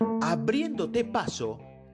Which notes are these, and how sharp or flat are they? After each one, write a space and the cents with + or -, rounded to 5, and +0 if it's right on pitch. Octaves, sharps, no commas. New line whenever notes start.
A3 +40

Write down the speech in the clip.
abriéndote paso